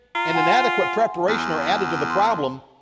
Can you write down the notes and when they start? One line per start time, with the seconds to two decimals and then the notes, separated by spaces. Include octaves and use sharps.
0.15 F4 A#5
0.33 F#5 G#5 C6
1.28 E2
2.10 C6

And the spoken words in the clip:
and inadequate preparation are added to the problem,